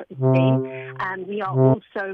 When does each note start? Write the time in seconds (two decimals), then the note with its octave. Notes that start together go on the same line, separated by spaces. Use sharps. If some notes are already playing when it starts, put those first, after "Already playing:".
0.15 C3
1.48 C3